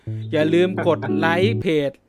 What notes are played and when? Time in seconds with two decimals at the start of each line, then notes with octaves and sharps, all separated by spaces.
0.07 A2
0.40 G#3 D4 F#4
0.74 A2
1.08 G#3 D4 F#4
1.42 A2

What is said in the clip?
อย่าลืมกดไลค์เพจ